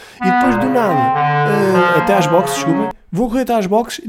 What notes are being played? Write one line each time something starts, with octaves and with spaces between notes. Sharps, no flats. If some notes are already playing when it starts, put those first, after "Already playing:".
B3
A#2
C#3
C4
D3
A#2
F3
A#3
F3
C#3
C#4
F#3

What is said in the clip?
e depois do nada uh, até às boxes, desculpem, vou correr até às boxes e